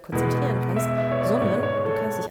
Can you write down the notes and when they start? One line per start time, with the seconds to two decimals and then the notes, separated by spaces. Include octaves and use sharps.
0.12 E2 B2 G#3 B4
0.76 E5
0.98 E5
1.12 C#5
1.21 D5
1.41 G#2 C#5
1.46 G#3
1.63 C#5
1.85 A4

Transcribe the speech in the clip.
konzentrieren kannst, sondern du kannst dich